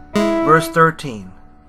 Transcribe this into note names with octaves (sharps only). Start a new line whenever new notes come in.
G#3 E4